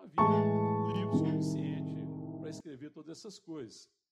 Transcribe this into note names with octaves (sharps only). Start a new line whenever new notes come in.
A2 E3 G#3 A5 C#6
C2 C3 D#3